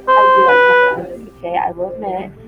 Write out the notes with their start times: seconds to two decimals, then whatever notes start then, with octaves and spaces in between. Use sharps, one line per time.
0.08 C5
0.48 B4